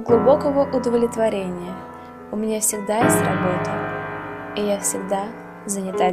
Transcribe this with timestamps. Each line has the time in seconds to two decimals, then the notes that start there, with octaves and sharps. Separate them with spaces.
0.08 F2 D3 G#3
3.01 A#1 G#2 D#3
5.94 G#3